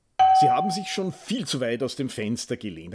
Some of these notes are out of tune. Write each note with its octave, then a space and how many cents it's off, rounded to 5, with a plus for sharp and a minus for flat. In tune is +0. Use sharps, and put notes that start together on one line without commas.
F#5 +40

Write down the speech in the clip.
Sie haben sich schon viel zu weit aus dem Fenster gelehnt.